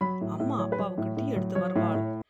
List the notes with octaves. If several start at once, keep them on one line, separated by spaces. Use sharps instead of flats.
F#3 B5
A2
A2 E5
F#3 C#5
B4
F#3 C#5
A2
A2
F#3
F#3 C#5
A2
A2